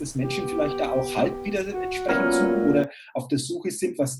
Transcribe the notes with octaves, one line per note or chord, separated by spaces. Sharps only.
B3 G4
F#4
A#2 F#3 B3 C#4 E4 A#4